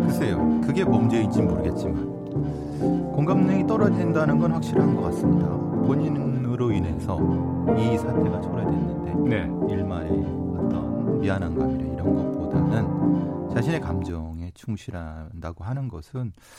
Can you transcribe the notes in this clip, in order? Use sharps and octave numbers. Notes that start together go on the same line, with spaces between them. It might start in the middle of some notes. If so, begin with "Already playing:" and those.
Already playing: A1 G2 F3 A#3
D#2 D#3 A#3
C2 A#2 G3 C4
G2 F3 A3 D#4 A#4
C3 G3 D4
D2 C3 D#3
D2 D3 F3 C4 G4
G1 G2 D3 F3 C4
A2 F3 A#3
D#2 D#3 A#3
A2 F3 A#3 D4 G4
G1 F2 D3 F3
A#1 A2 F3 A3 C4
C3 D#3 A#3
F1 D#2 D#3
F1 F2 C3 D#3
A#2 A3 D#4 A#4 F5
F2 D#3 A3 D#4
D#2 D3 F3 A#3
F2 D3 A3
D#2 D#3 A3 D#4 G4
F1 F2 D3 G3
A#1 A#2 G3
C3 D#3 A3
C3 G3 C4
D3 G3 C4 D#4
G1 F2 D3
G1 G2 D3 F3 C4
C2 C3 G3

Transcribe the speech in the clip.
글쎄요. 그게 범죄인지는 모르겠지만 공감 능력이 떨어진다는 건 확실한 것 같습니다. 본인으로 인해서 이 사태가 초래됐는데 네. 일말의 어떤 미안한 감이라 이런 것보다는 자신의 감정에 충실한다고 하는 것은